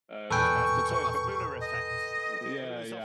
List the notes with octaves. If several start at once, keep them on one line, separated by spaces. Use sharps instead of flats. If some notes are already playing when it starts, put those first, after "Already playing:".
E2 A#2 A4 B4 G5 G#5 C#6
D#5